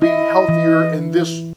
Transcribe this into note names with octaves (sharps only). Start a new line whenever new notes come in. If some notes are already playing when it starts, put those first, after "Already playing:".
E4 D#5
E3